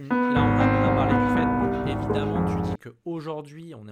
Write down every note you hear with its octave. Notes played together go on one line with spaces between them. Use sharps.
B3
G#1
C4
C2
B3
C2
G3
G#1
G#3
F2